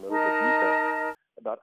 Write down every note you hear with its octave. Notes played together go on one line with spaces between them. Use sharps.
D#4 A#4 D#5 A5